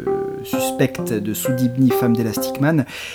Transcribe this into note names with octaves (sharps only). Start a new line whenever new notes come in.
G4
C4
F3
C5
G4
C4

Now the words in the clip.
suspectes de Soudibni, femme d'Elastic Man.